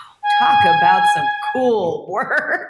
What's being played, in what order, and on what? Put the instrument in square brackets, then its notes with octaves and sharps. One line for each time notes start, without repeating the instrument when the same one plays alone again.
[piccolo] G#5